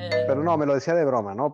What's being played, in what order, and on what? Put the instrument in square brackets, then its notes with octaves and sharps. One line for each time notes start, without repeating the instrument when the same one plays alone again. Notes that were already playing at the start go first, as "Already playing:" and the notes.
Already playing: [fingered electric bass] G#2 F3 G#3 C#4
[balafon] B4 D#5